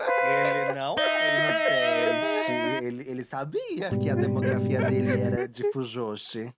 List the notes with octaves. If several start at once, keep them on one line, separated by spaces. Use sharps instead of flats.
B4 C5 F5
D#4 E5
G#2 B2 G3